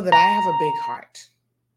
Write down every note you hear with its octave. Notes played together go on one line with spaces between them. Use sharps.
A#5